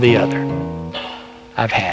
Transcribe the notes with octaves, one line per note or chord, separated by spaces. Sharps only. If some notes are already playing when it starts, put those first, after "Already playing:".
C#3 A#4
E2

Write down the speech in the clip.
the other. I've had